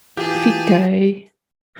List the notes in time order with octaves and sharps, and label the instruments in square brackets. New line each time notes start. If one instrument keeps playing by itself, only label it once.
[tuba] E3 [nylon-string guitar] F4 [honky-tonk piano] G4 [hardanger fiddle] G#4 A5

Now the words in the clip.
fiquei.